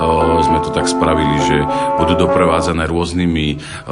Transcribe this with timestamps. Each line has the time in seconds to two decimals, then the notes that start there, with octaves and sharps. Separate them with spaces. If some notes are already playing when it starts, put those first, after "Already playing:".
Already playing: A3
0.20 C4 F4 A4
0.48 A3
0.79 C4 F4 A4
1.09 A3
1.39 C4 F4 A4
1.68 C#4
1.98 E4 G4
2.28 C#4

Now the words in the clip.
sme to tak spravili, že budú doprevádzané rôznymi e,